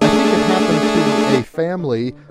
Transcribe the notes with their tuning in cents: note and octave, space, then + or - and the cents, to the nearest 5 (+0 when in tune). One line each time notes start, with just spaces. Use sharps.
A3 +0 D4 +0 G#4 +0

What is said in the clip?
I think it happened to a family,